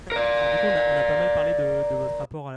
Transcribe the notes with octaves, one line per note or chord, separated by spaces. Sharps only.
A#4 D5